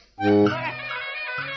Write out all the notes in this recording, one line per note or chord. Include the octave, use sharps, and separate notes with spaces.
G#2 G5